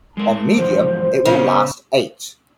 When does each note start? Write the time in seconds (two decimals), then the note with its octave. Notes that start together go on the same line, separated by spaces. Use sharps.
0.17 G#3 A#4
0.55 E2 G#2 F3 C5
1.25 C#3 B3 A#4